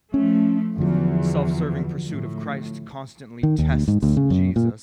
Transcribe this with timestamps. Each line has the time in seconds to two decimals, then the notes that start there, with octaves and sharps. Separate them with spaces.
0.14 F3 A3 C#4
0.78 E2 D3 F3 F#3
2.09 A2
3.43 D#3
3.58 D#2
3.72 D2
3.88 G#2
4.03 D2
4.17 C#3
4.30 F#2
4.56 A#2